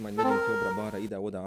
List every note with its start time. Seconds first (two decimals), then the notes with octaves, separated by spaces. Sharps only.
0.18 A4
0.24 C4
0.30 A#4